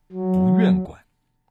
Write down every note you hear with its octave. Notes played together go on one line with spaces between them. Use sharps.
F#3